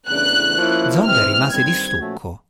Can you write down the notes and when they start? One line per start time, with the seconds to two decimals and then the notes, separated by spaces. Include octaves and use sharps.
0.08 E2 C#3 E3 A3 D4 F#6
0.57 F3 A#3 C#4 E4
1.04 C3 E3 G#3 C4 F6
1.51 G2 D#3 G3 C4 G#6
1.99 A#2 F3 A3 C#4 F#4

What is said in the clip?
Zong rimase di stucco,